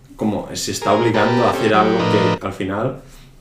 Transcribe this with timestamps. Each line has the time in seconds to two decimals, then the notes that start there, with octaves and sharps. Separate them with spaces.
0.82 G#4 A#4
1.14 G4 A#4 B4 A5
1.53 C4 C#4 G4 A4
1.73 F#3 G4
1.99 A2 F3 D4 A#4 B4 D#5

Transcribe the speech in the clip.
como, se está obligando a hacer algo que al final